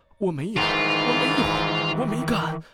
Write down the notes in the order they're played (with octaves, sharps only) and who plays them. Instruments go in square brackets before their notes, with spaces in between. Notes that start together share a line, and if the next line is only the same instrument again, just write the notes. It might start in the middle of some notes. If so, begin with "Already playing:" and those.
[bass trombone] G#2 [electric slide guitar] D#3 E3 [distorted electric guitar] F4